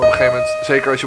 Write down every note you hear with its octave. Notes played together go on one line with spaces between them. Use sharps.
D#5